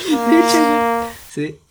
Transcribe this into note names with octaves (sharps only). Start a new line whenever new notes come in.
A#3